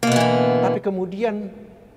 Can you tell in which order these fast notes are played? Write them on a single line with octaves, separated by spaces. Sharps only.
A#3 B2 B3 E3 D3